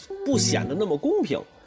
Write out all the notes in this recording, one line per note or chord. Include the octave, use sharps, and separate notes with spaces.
G4
A2 F#3 A#3 F#4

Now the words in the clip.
不显得那么公平